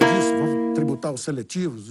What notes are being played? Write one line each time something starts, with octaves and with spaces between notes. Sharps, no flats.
A#3 E4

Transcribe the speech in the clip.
disso? Vamos tributar os seletivos